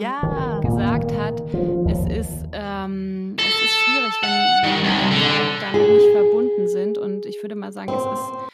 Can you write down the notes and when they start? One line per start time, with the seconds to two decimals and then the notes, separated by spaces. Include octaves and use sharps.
0.23 D#3
0.64 A#2
0.78 A#3
0.94 D#3
1.54 F3
1.85 D#2
3.39 A4
4.23 F#5
4.63 D#3
4.83 C2
5.11 D3
5.74 G#4
7.88 C4